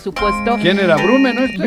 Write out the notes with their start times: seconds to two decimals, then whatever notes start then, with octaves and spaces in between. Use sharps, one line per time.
0.16 G#3 C4 F5 C6 D7
0.97 G4 A4 B4 A#6 D#7 F7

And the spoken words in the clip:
supuesto ¿Quién era Brume, no este?